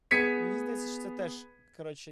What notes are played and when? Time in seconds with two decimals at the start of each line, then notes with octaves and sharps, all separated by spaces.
0.11 B3 G#4 G#6 B6 C#7 D#7